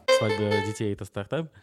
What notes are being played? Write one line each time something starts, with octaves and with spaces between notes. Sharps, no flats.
C5
A4
A4